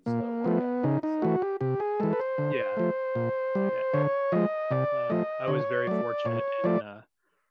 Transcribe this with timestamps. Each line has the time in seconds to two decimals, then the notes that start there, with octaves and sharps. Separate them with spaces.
0.06 A#2 A#3
0.44 F3 A3 B3
0.83 C#3 D#4
1.03 D#4
1.22 E3 A3 F#4
1.42 G4
1.61 C3 G4
1.80 G#4
2.00 E3 G#3 A4
2.13 B4
2.20 C5
2.38 D3
2.77 F3 A3
3.15 A#2
3.55 G3
3.94 D3 C#5
4.32 F3 G#3 D#5
4.71 C3 D5
5.10 F3 A3 D#5
5.48 D3 C#5
5.87 F#3 A3 D5
6.25 A#2 C#5
6.64 F3 A3 D5